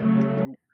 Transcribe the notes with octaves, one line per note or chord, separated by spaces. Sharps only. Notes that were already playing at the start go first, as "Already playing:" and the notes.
Already playing: C#3 F#3 A3